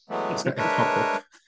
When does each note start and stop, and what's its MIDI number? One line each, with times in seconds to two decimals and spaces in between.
0.10 0.41 52
0.10 0.41 54
0.10 0.41 56
0.10 0.41 57
0.10 0.41 59
0.58 1.16 56
0.58 1.16 62
0.58 1.16 70
0.58 1.16 71
0.58 1.16 73
0.58 1.16 76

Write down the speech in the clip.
Vi skal ett hakk opp.